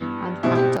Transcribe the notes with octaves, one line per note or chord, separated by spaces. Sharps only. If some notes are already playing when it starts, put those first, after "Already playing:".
Already playing: G2 E3 B3
B2 G3 C4 E4
G4